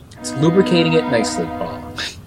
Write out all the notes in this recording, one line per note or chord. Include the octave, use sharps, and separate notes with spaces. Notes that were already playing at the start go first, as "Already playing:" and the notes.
B3 D#4 F5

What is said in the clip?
it's lubricating it nicely, Paul.